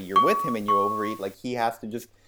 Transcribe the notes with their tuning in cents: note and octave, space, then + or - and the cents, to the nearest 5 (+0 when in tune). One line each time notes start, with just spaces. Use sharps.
C#6 +30
C#6 -5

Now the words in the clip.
you're with him and you overeat, like he has to just